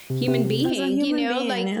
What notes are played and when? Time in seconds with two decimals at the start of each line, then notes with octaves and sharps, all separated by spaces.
0.10 C3
0.27 C3
0.44 C3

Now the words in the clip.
human being, you human know, being, like, yeah.